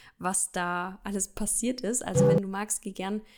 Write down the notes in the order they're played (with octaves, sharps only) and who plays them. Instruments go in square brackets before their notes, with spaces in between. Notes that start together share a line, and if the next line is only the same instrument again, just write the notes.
[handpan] C#3 E3 G3 [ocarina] B4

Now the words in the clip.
was da alles passiert ist. Also wenn du magst, geh gern